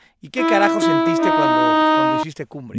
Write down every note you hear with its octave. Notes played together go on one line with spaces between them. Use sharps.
E4
E4
D#4